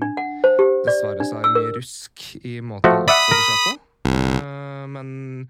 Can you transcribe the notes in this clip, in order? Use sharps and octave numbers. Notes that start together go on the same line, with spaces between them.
D4
F#5
C5
G4
D5
D4
E6
A#4
F3 A3 F#4
D5 E5 F#5 B5 D#6
A#4
C2